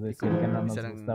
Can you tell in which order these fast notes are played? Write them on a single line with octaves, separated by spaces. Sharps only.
G#2 E3 F3